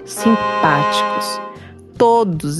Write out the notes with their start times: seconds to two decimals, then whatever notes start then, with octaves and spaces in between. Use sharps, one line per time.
0.18 G#3 C5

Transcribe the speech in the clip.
simpáticos. Todos